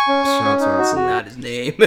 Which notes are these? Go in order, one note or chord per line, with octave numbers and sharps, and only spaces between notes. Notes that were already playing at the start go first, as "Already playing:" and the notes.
Already playing: G#5 C#6
C#4
C#4
C#4
D#4
F#4
F#4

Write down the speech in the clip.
Shout out to our It's boy. not his name.